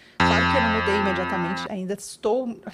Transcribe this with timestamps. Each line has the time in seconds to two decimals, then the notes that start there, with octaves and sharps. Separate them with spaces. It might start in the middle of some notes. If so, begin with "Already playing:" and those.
0.20 F2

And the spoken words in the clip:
Claro que eu não mudei imediatamente, ainda estou,